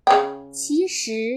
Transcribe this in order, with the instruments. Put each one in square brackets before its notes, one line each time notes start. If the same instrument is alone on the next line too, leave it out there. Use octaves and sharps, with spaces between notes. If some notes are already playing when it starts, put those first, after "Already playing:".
[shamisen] C#3 G5